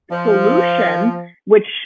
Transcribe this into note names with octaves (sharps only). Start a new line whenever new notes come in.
F3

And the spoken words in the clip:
solution, which